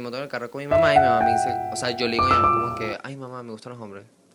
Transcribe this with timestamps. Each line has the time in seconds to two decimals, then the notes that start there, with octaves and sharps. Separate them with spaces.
0.71 E5
0.96 F#5
1.21 G5
2.19 D6
2.31 E6
2.44 D6